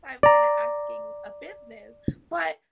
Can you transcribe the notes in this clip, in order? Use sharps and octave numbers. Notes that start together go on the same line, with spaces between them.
D5 A#5